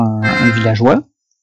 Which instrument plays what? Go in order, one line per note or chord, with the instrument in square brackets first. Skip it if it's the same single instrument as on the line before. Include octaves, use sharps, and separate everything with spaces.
[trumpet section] C4 F4 C5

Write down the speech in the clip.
un, villageois.